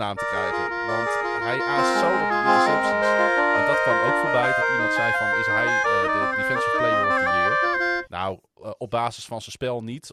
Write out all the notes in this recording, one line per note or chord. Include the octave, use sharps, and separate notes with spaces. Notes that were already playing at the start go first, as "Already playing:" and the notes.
A#4 D5
G#4
F4
F4
D5
G#4
F4
F4
F4
C4
G#3
G#3
F4 G#4
C4
G#3 A#4
G#3
C5
F4
D4
D#5
C5
F4
D4
D#5
C5 F5
A#4
D#4
G#5
F5
A#4
D#4
G#5
A#4 D5
D#4 D#5
D5
C4
C5
C4
A#4 D5
D#4
D#5
C4
D5
C4
C5
D5 G5
C5
D5
F4
C5
F4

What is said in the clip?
naam te krijgen. Want hij aast zo op die intercepties. Want dat kwam ook voorbij dat iemand zei van... is hij uh, de Defensive Player of the Year? Nou, uh, op basis van zijn spel niet.